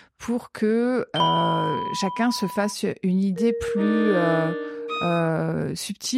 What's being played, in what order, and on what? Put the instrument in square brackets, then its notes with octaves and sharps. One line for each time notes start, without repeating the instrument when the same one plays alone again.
[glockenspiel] B5 G7
[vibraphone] A#4
[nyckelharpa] D4 D#4
D#6